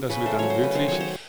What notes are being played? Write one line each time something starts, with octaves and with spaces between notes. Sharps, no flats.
C#3 B4
A3 C5
F#3 C#5
C5
C#3 B4
D#3 C5
F#3 C#5
C5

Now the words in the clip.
dass wir dann wirklich